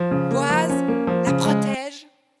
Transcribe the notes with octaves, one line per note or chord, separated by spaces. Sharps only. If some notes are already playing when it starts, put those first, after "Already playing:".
Already playing: F3
C#3
A#3
F3
C#4
A#3
F3
C#3
G#3